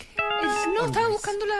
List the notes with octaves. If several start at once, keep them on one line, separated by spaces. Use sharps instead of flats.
G#4 E5
F5
G#5
A5